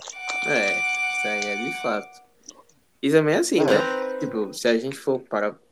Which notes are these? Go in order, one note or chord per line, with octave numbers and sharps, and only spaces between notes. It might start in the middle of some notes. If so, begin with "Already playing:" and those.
F#5 D6
C4 D#4 B4 A#5